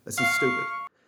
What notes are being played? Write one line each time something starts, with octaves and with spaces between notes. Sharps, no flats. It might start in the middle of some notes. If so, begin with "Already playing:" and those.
F5 C#6